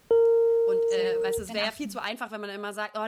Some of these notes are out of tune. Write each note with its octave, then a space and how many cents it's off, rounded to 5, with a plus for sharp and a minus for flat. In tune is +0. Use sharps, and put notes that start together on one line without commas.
A#4 -20